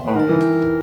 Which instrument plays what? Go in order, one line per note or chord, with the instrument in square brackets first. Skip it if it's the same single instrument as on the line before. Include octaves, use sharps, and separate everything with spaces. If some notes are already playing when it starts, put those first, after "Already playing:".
[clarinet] B4
[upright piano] D#3 [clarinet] A#4
[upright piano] E3